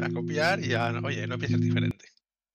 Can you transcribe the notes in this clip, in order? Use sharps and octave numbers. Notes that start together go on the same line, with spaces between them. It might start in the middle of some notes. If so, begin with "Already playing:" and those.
Already playing: A2 E3 B3 F4
A2 E3 B3 F4
A2 E3 B3 F4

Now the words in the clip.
a copiar y a, oye, no pienses diferente.